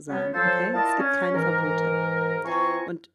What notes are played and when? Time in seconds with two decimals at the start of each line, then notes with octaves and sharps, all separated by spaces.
0.09 F#3 G3 B3 C#4
0.34 F3 F#3 A4 C5
0.74 E4 F4 A#4 D5 D#5 A5
0.98 C#4
1.34 G#2 E3 A#4
2.45 E3 C4 F4 G#5 A#5 C#6